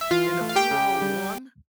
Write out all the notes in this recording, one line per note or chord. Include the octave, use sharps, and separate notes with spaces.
E5
E3 F4 F5
A3
F5
G4 G5
C#3
G3